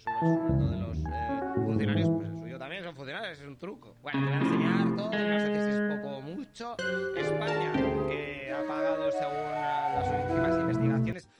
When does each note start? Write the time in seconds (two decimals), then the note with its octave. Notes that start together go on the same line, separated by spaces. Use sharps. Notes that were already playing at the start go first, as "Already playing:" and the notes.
0.07 A5
0.22 E3
0.37 E4
0.49 C#2
0.63 F#2
0.88 D#2
1.06 G#5
1.29 C#4
1.42 F#4
1.57 A2
1.76 G#2
1.95 E3
4.14 C#3
4.41 A2 C3 F3
5.13 G#3
6.78 F#2 G4 C5 F#6
7.16 D#3 F4 G#4 D5
7.46 D4 F#4 A#4 A5
7.74 D2 G4 G#4 C5
8.47 D#4 C#5
9.14 D#5 F#5
9.55 A5
9.92 B1 F#2 C3 B4
10.28 B1 C3 F3 E4
10.65 C2 B2 A3